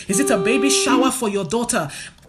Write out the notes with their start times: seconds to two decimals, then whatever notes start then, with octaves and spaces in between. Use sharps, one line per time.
0.11 G4
0.89 C#4 E4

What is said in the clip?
Is it a baby shower for your daughter?